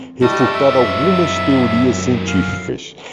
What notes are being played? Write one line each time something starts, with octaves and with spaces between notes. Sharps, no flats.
F#2 G3 A3 D#5 A5
E5
F5